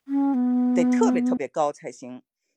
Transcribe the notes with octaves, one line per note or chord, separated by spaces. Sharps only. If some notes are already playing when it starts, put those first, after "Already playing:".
C#4
B3